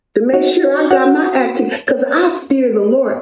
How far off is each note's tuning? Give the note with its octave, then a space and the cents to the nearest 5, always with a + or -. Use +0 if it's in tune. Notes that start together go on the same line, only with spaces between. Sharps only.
D#4 +0 F#4 +0
F#4 +0 F#5 +0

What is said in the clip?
to make sure I got my acting because I fear the Lord.